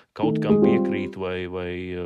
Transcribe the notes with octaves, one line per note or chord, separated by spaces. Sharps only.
D#3 A3 A4
G#3 G#4
G3 C4 F4